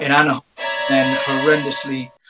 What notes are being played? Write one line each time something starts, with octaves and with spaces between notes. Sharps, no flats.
C#5 D5 E5 A#5 B5 G#6